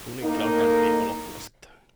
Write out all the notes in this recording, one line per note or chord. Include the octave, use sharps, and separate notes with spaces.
A2 A#3 D#4